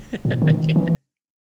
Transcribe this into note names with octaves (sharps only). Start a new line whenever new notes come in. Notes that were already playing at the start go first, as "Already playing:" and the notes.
A#2
D#3
E3